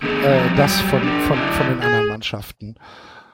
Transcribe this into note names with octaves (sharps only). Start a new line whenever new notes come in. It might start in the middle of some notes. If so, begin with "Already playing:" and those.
D3 B3 G#4 A4
F3 G3 C4 F#5 A#5
F#3 G3 G4
D4 A#4
D3 D4 E4 D5
G#4